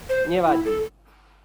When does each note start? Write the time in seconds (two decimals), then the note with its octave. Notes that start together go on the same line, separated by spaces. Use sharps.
0.09 C5
0.47 E4
0.65 A4